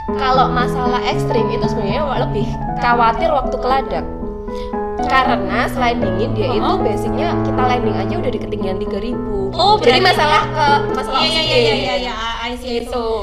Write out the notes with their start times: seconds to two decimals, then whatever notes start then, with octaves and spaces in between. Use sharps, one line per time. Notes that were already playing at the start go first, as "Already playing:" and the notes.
Already playing: A5
0.08 G#3
0.34 E3
0.59 G#3
0.86 G#3
1.12 C#3
1.30 A5
1.37 G#3 B5
1.63 D2 A5
1.89 D2 B5
2.15 C#3 A5
2.41 D2
2.53 A5
2.61 G#5
2.67 E3 F#5
2.77 G#5
2.92 G#3 A5
3.18 B2 F#5
3.44 G#3 E5
3.70 G#3 A4
3.96 E2
4.22 G#3
4.47 G#3 B4
4.73 G#3 G#5
4.99 E2 F#5
5.25 B2 D5
5.51 B2
5.77 E2
6.02 A1 C#5
6.28 A2
6.41 A4
6.54 A2
6.60 F#4
6.80 A2 G#4
7.06 A2
7.19 G#4
7.31 A2
7.57 G#3 A4
7.83 A2
8.09 G#3
8.35 A1
8.61 G#3
8.87 G#3
9.12 B2 A4
9.38 B1
9.64 G#3
9.90 B1
10.16 G#3
10.41 B1
10.67 G#3 A4
10.78 G#4
10.89 G#3 A4
11.19 B2
11.45 B1
11.71 B2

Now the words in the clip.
Kalau masalah ekstrim itu sebenarnya lebih khawatir waktu keladak. Karena selain dingin dia Oh. itu basicnya kita landing aja udah di ketinggian 3000 gitu. Oh, Jadi masalah ke masalah Iya iya iya iya iya, I see Gitu.